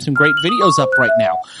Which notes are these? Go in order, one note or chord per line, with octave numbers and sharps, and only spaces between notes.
F6
F#7
D#6
C#6
C5
F#6
E5
F#5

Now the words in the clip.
Some great videos up right now